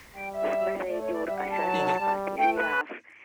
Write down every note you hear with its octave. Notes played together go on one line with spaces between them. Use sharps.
G3 G5
E5
A3 D5
C#5
D5
G3 E5
F#5
A5
F#3
G3
A3 G5
B4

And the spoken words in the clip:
Mezei Gyurka, Sarloskati, Zsiráf,